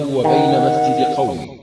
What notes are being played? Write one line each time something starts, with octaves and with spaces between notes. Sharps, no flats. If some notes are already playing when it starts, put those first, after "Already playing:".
D#3 F#5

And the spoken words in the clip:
وبين مسجد قومي